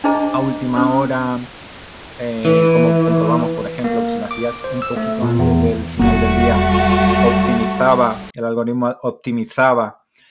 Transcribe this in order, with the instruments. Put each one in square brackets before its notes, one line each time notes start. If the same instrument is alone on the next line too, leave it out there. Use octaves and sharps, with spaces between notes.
[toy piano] D4 D#4 G#4 C5 D#5 A#5
C#4 C5 D#6
[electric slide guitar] E3
[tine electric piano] A#3
D6
C5
E6
A3
A#2
E2
[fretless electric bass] E1 D#2 A#3 [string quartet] G3 A3 F#4